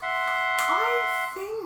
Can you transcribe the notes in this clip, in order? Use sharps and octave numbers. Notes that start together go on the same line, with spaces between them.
E5 F#5 C6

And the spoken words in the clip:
I